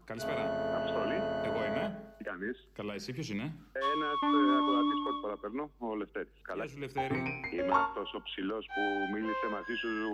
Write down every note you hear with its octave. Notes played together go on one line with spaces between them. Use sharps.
F2 C#3 A3 F#6
C#6
D4
G5
C3 C#7
D7 D#7
C7
C#4
A5 A#5 C#6 F6
G5
C5
G#6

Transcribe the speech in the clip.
Καλησπέρα. Αποστολή. Εγώ είμαι. Τι κάνεις; Καλά, εσύ ποιος είναι; Ένας ακροατής πρώτη φορά παίρνω, ο Λευτέρης. Γεια σου, Λευτέρη. Είμαι αυτός ο ψηλός που μίλησε μαζί σου